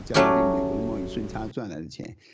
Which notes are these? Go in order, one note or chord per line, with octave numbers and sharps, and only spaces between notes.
F#3 A3 C#4 F#4 G4